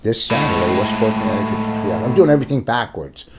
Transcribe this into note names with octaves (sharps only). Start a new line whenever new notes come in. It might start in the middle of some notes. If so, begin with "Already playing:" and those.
A2 G#3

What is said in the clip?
This Saturday, Westport, Connecticut, the Treehouse. I'm doing everything backwards.